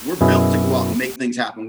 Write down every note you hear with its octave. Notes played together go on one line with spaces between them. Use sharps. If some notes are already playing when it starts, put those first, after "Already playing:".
F#2 B2 E4 G#4 E5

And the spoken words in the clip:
We're built to go out and make things happen.